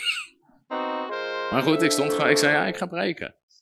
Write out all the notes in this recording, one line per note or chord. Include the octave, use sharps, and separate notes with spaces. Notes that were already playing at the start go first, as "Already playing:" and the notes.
B3 C4 D#4 F#4
G#3 F4 A#4 C5
F2 D4 A4 E5
E3 A3 A#3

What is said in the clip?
maar goed, ik stond gewoon, ik zei ja, ik ga preken.